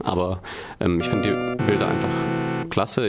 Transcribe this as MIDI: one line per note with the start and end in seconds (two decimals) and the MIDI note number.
1.00 1.56 47
1.00 1.53 74
1.00 1.53 77
1.59 2.63 48
1.59 2.72 52
1.59 2.63 57
1.59 2.63 66